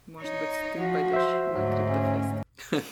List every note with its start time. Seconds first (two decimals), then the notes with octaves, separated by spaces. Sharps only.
0.20 D#4 C#5
0.78 F3 F#4
1.13 C5 E5
1.52 D2 G#2 F#3
1.90 C#4